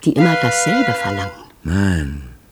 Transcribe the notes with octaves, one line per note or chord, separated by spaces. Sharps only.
B4 F5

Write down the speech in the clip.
die immer dasselbe verlangen. Nein,